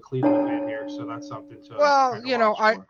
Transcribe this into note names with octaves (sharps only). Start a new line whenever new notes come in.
D4 C#5 A5